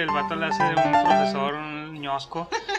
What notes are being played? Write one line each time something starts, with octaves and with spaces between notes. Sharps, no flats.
G3 A5 C6
G3
A5
D3 G5 B5
E5 G5
D4
F5 A5
A5
G3 E5 G5